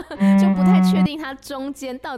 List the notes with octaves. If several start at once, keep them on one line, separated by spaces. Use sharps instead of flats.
G3
F#3